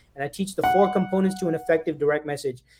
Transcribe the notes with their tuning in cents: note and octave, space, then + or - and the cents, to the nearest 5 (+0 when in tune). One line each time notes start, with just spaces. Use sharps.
F#5 -5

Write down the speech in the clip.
And I teach the four components to an effective direct message.